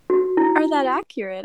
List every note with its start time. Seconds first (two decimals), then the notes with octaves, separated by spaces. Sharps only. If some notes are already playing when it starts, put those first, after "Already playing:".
0.10 F#4
0.37 E4